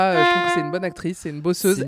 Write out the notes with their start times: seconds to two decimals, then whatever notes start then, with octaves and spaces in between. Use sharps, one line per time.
0.14 F4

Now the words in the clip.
Euh, Je trouve que c'est une bonne actrice, c'est une bosseuse.